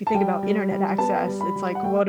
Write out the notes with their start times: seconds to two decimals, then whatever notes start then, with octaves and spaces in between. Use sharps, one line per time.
0.07 A5
0.14 G3 G5
0.43 G3
0.71 G3
0.98 B3 A5
1.27 G3
1.41 B5
1.56 G3
1.75 F#5
1.83 A3 G5